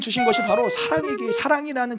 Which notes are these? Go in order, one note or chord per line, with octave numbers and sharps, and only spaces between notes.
F#5
F5
D#5
B4
A#4
A#4
F#4
G#4
F#4
A#4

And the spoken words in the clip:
주신 것이 바로 사랑에게 사랑이라는